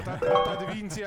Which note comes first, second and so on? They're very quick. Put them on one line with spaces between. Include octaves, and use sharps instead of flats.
B4 D5 G5 C#6